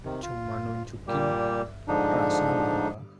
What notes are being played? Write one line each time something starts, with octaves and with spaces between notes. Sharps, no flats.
C3 D#3
F4
A#2 G3 A#3 G4
G#2 D3 F3 D4 D#4